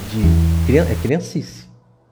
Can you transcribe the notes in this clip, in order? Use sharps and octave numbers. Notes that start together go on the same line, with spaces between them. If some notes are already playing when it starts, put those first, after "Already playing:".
E2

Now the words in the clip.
de... É criancice.